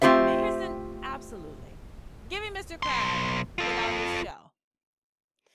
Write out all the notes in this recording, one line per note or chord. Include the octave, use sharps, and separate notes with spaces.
A3 C4 F4 G4 C5 E5
B1 C6
F4 A4